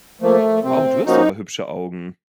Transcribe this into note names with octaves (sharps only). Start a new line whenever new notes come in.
F3 A3 A#3
C3 C4
F3 A#3 C#4 D#4 F#4